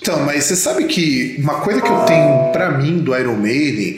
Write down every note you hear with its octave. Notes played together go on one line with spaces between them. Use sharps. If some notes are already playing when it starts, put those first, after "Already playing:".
C4
A#3
E3
B2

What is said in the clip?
Então, mas você sabe que uma coisa que eu tenho pra mim do Iron Maiden